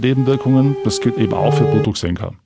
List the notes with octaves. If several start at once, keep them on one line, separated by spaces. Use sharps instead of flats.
G#4
G4
D3 G#4